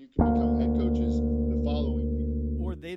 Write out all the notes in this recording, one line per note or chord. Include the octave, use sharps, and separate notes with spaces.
D2 A#3